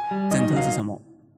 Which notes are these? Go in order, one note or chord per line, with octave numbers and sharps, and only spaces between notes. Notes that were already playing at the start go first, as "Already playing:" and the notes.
Already playing: G#5
G3
D#3 D#5
F#3
F5